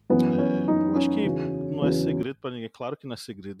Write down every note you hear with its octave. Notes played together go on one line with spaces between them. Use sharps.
F#2 E3 B3
C#4
F#2 E3 D#4
C#4
E2 C#3 F#3
E2 C#3 F#3